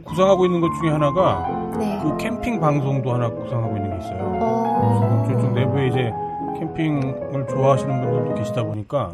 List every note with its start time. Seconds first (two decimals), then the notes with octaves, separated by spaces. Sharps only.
0.07 D2 B5
0.26 C6
0.35 C3 E3
0.44 C#6
0.63 D2 C6
0.81 C#6
0.90 C3 E3
0.99 C6
1.17 E2 B5
1.31 F#5
1.44 C3 F3 A3 G5
1.73 E2 F#5
1.91 E5
2.00 C3 F3 A3
2.09 D#5
2.27 G#2 E5
2.40 F5
2.54 E3 G#3 B3 F#5
2.68 D#5
2.82 G#2 D5
2.95 C#5
3.09 E3 G#3 B3 D5
3.23 D5
3.37 A2 C5
3.51 C#5
3.64 F#3 A3 F5
3.78 F5
3.91 A2 E5
4.05 F5
4.19 F#3 A3 F#5
4.33 F5
4.46 B2 F#5
4.65 G#5
4.74 G3 B3
4.83 A#5
5.01 B2 E5
5.29 G3 B3
5.56 E2 D5
5.75 F#5
5.84 C#3 E3 G#3
5.93 G5
6.11 E2 G#5
6.29 G#5
6.39 C#3 E3 G#3
6.48 G5
6.66 E2 F#5
6.79 E5
6.93 B2 G#3 F5
7.08 D5
7.21 E2 C#5
7.34 C#5
7.48 B2 G#3 C5
7.62 C#5
7.76 G#2 D#5
7.89 F5
8.03 D#3 G#3 B3 F5
8.18 D#5
8.30 G#2 D#5
8.58 D#3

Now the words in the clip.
구상하고 있는 것 중에 하나가 네. 그 캠핑 방송도 하나 구상하고 있는 게 있어요. 어. 쪽 내부에 이제 캠핑을 좋아하시는 분들도 계시다 보니까